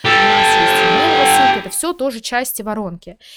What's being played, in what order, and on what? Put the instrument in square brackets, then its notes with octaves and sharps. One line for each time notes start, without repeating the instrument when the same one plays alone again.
[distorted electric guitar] G4 A4